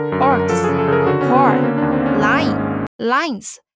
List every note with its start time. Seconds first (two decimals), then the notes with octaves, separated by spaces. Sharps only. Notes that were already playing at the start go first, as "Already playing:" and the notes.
Already playing: D3 A#4
0.12 F#2
0.22 A#4
0.31 F#2
0.40 A#4
0.49 F3 A4
0.64 C#3 G#4
0.78 A4
0.88 C#3 A#4
1.07 D3 F#4
1.21 B3 C#4
1.35 B3
1.45 D3 C4
1.63 A#3 C#4
1.78 D#2 D4
1.92 C4
2.02 A#3 C#4
2.20 G#1
2.39 G#2
2.58 G#3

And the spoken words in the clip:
ox、corn、lion、lions、